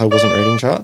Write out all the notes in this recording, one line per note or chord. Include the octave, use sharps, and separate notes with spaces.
D5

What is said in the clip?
I wasn't reading charts.